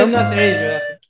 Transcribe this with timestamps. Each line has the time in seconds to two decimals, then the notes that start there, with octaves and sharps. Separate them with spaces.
0.14 G#2 F5
0.36 D5